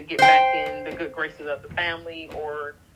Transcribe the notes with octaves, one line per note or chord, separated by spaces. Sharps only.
C5 G5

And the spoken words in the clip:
get back in the good graces of the family, or,